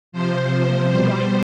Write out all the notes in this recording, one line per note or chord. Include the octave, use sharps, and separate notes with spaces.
C3 F3 C5
C5
B2 G3